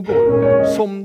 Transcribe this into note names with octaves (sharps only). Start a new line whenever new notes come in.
A#4
A#2 G#3 C#4 A#4
C#5
D#5